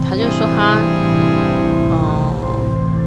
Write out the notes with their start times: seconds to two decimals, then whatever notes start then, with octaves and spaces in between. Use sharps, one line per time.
0.19 G2 E4 G#4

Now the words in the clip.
他就说他，嗯，